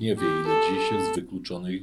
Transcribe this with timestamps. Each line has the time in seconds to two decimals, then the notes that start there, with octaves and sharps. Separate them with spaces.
0.18 G4
0.47 A4
0.77 A4